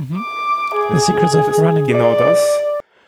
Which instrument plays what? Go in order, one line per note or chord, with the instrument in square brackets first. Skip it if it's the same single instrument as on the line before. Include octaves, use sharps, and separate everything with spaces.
[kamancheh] D6
G#4
D5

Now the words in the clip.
Mhm. The Secrets of Running. Genau das.